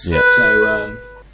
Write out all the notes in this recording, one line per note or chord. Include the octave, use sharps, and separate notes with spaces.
B4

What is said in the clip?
Yeah. So um,